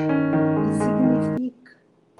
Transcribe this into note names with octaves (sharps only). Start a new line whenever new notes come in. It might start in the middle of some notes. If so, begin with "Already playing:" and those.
Already playing: D#3
C#4
D#3
G#3
G#3
D#3